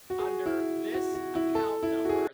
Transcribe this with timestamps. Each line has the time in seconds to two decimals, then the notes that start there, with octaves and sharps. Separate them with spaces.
0.10 F#4
0.19 G#4
0.46 E4
0.94 F#4
1.15 F#4
1.35 E4
1.55 A4
1.83 E4
2.05 F#4
2.09 G#4